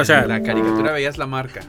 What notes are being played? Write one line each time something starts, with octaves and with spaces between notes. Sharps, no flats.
G3 A3
A2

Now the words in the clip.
O sea, en la caricatura veías la marca.